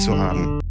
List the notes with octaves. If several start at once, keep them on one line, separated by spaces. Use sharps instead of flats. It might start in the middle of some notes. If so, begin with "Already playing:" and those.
Already playing: G3
D3
D3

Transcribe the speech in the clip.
zu haben.